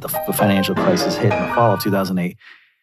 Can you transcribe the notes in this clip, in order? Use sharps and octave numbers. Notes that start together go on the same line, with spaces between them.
D#5 G5
C5 G5 G6
D#3 F3 G#3 B3 D4 E4
D#3 F4 G#4 C#5 D5
F1 E2 D#5 G#5 D7 D#7
A#5 D6 F#6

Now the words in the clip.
The, the financial crisis hit in the fall of 2008